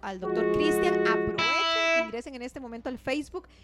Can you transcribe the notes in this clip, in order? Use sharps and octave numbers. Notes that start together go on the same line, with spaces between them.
F3 G#3 F#4
E4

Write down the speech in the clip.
al doctor Cristian, aprovechen, ingresen en este momento al Facebook